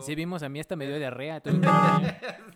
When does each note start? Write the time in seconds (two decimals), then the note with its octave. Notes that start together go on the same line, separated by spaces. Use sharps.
1.49 D#3 E3 F#3
1.66 D4 G#4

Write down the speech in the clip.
Sí, vimos a mí hasta me dio diarrea, tuve que ir al baño.